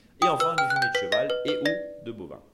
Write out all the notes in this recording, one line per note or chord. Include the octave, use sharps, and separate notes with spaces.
G5 D#6
B4 E6
G5 F6
F#6
G5
G6
B4 B6
D#5 A#6
B4
B4
D5 A#6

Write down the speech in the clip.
Et enfin, du fumier de cheval et ou de bovin.